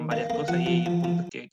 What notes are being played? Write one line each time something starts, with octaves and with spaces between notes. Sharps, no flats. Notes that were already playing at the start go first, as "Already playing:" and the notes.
Already playing: D#3
A#3
A#3
F3 F#5
F3
F3
F3